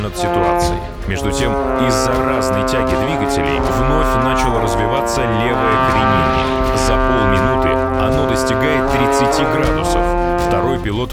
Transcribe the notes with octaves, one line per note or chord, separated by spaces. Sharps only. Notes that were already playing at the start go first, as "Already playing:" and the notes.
F3
C#3
C3
C3
C#3
C3
A#2
C3
C3
C3
C3
C#3
D#3
F3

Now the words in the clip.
над ситуацией. Между тем, из-за разной тяги двигателей вновь начало развиваться левое кренение. За полминуты оно достигает 30 градусов. Второй пилот